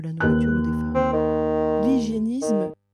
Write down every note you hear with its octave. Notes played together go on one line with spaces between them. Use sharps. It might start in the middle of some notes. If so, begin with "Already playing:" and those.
D#2 B4 F#6
C4
D#3
D#3